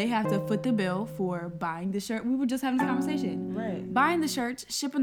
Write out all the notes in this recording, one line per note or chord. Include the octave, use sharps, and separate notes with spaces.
D#3 C5
A#2 F#3 G#3 C#4 A5